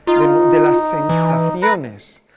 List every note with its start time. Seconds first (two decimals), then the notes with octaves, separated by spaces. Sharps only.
0.07 D#4 F4
1.09 E3
1.62 B4 A#5